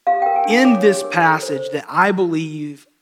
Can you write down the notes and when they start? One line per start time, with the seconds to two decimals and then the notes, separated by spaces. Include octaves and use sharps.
0.07 G4 F5
0.22 G5
0.26 A#4
0.36 G#5
0.45 D4
0.50 G#5
0.65 C#5 D6
0.85 G4
1.05 A#4
1.24 A4
1.42 C5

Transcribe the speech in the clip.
in this passage that I believe